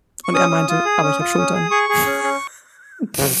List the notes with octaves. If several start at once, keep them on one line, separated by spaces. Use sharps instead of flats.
C#6
C#4 D#6
C#4
F4
G#4
C#4
F4
C#4
G#4
G#4 C#6
G#4
C#4
C#4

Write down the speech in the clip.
Und er meinte, aber ich habe Schultern.